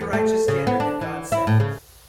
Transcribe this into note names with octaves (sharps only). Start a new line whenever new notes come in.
E2
A3
C#3
B3
D4
E3
E4
A2
C#3